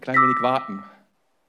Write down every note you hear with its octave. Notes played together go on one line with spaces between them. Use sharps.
D6 E6 A#6 B6